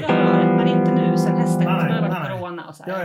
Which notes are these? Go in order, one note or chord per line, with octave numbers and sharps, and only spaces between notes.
E3 F3 G3 B3